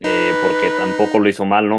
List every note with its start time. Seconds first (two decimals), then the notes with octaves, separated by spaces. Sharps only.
0.04 D#4 B4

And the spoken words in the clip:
eh, porque tampoco lo hizo mal, ¿no?